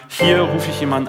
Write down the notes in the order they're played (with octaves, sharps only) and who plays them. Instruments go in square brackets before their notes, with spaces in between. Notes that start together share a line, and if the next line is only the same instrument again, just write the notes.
[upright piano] G1 D3 D4 G4 C5 C7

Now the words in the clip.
hier rufe ich jemanden